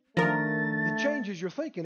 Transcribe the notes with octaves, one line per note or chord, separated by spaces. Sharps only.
D#3 F3 A3 D4 A#4 A6 A#6